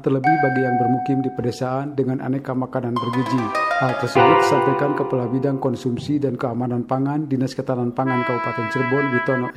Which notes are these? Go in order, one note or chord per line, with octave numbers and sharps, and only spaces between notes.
F#5 G6
C6
B3
E4
G4
D#5
F5
C#4
F4 G4 B4 C5 F#5 A#5
E4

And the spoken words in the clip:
terlebih bagi yang bermukim di pedesaan dengan aneka makanan bergizi. Hal tersebut disampaikan Kepala Bidang Konsumsi dan Keamanan Pangan Dinas Ketahanan Pangan Kabupaten Cirebon Witono